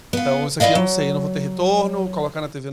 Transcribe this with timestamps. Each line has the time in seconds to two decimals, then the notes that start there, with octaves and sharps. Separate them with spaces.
0.13 B3 F4
0.60 E4 F4 D5 D#5 F5
0.75 F#3